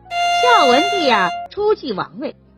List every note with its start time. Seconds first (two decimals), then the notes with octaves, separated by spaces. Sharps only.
0.13 F5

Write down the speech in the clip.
孝文帝呀，初继王位。